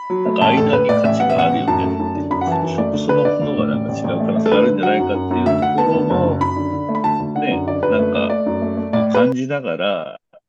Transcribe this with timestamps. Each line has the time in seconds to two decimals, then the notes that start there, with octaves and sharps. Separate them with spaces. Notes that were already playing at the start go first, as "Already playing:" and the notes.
Already playing: B5
0.10 F#3
0.25 A3
0.41 A1 A5
0.57 A2 A4
0.73 A2 B4
0.88 A2 D5
1.04 A1 E5
1.20 B3 F#5
1.30 E5
1.36 A1 F#5
1.52 A1
1.68 F#2 A5
1.83 A3
2.00 F#2
2.15 D3
2.31 F#2 B5
2.41 F#5
2.47 E3 A5
2.63 F#2
2.78 A3 D5
2.93 D2
3.09 D3 B4
3.25 D3 D5
3.41 D2
3.57 A2
3.72 A1
3.88 A1
4.04 A1
4.20 A3
4.36 A3
4.46 A4
4.51 D3 B4
4.68 D3
4.83 F#3 F#5
4.99 F#2
5.14 F#2
5.31 F#2
5.46 D2 E5
5.62 D2 F#5
5.78 B3 A5
5.94 D2
6.10 F#1
6.25 F#2
6.41 F#2 B5
6.56 D3
6.73 D3
6.89 A3
6.95 B5
7.04 D2 A5
7.20 D2
7.35 D3 F#5
7.51 F#2
7.67 D3 D5
7.83 F#2 B4
7.99 A3
8.14 A3
8.30 A3 D5
8.46 F#2
8.62 A3
8.77 A3
8.93 A2 D5
9.14 B4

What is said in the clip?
なんか間に価値があるよねっていう、その食そのものがなんか違う可能性があるんじゃないかっていうところも、ね、なんか、こう感じながら、